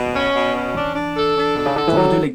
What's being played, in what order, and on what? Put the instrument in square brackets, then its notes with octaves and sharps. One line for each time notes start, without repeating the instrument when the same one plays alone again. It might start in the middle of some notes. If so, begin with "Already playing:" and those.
Already playing: [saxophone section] B2
C#4
B2
C#4
[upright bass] E3 [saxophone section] D4
[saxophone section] D4
A4
D4
[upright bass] B2 [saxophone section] A4
[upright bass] C#3
[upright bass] D3 [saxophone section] A4
[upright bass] E3
[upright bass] F#3 [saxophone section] G3